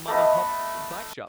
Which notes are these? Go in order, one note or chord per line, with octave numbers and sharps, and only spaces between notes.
A3 B3 D#5 B5